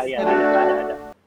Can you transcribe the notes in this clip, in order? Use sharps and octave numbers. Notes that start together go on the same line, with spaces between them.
A3 D4 F#4